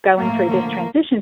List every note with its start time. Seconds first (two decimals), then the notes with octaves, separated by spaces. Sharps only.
0.17 A2 F3 A3 A#3
0.45 D3 F3 A3 A#3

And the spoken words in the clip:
going through this transition